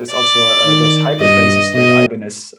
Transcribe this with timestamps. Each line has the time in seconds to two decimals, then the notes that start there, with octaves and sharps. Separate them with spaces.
0.11 D5
0.65 D#3
1.20 G2 D#5
1.74 B2 D#5